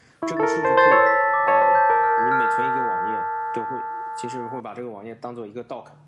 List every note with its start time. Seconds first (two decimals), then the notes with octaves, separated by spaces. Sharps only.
0.22 E4 C#6
0.37 A4 A6
0.43 A#4
0.50 A5
0.63 C5 A5
0.78 C5 A6
0.92 C#5 E6
1.06 B6
1.20 A5
1.34 D6
1.47 C#5 A5
1.62 C5 B6
1.75 G6
1.90 A#4 D6
2.03 F6
2.18 G#6
2.31 F6
2.45 F6
2.59 F6